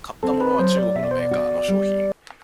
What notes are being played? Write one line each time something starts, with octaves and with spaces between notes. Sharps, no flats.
C4 A4
B4
F#3 C5
D5
B2 E5
D5
C5
D5
F#4
G3